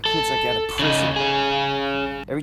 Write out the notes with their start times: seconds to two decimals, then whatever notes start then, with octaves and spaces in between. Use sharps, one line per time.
0.06 A4
0.79 C#3 D#4
1.16 C#4 G#4